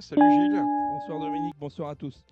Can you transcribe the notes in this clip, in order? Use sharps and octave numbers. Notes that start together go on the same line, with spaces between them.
D4 G#5